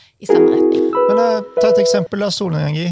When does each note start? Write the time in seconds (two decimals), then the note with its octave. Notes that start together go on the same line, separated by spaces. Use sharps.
0.29 C4 E4 F#4 G#4 A#4
0.93 B4 B5 E6
1.57 B4 E5